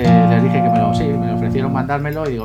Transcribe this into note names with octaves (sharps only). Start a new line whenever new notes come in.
A#2 F3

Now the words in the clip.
les dije que me lo, sí, me ofrecieron mandármelo y digo,